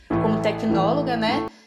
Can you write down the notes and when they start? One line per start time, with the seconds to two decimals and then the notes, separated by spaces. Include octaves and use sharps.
0.10 A1 A2 E3 A3 E4
0.68 A1 A2 E3 A3 E4
1.28 A2 A3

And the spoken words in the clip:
como tecnóloga, né?